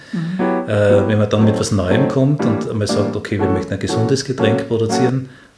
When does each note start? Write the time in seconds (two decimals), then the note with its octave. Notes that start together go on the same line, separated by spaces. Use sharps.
0.39 F#3 B3 E4 G4
0.89 F#3 B3 E4 G4
1.39 F#3 A3 C4 D#4
1.89 F#3 A3 C4 D#4
2.39 A2 E3 G3 A#3 D4
2.89 A2 E3 G3 A#3 D4
3.39 E3 A3 C#4 F#4 A4
3.89 E3 A3 C#4 F#4 A4
4.38 F#3 A#3 C#4 F#4 A4
4.89 F#3 A#3 C#4 F#4 A4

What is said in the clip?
Mhm. Äh, wenn man dann mit etwas Neuem kommt und einmal sagt, okay, wir möchten ein gesundes Getränk produzieren,